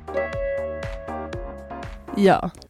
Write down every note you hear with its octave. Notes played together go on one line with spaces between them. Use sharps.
C#5 E5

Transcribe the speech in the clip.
Ja,